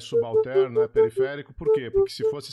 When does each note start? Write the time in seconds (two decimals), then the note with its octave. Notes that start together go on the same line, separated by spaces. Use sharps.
0.13 A#4
0.34 A4
0.55 G4
0.76 A4
0.96 A4
1.17 G4
1.66 A4
1.94 G4
2.22 A4